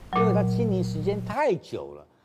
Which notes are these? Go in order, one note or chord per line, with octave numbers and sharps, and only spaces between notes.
A#2 F#3